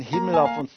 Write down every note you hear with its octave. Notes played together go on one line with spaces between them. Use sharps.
A#3 A#5
G#5
F5